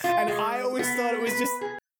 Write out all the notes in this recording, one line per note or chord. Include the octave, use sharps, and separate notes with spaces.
F4
G#3
B3
B4
G#4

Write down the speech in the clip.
And I always thought it was just